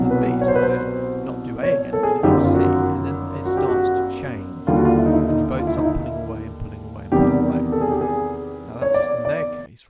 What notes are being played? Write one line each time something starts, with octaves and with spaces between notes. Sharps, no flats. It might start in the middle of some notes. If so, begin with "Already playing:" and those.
Already playing: C2 B2 F#3
B4
C#5
C5
B4
C5
C#5
A4
G#4
G1 F#2 D#3 G4
F4
F#4
F#4
G4
F#4
D#2 D3 G3 F4
F#4
F4
E4
D#4
E4
D#4
F4
E4
D#4
E4
E2 C3 D#3 G3 G4
A4
G#4
G4
G#4
C#5
D5
D5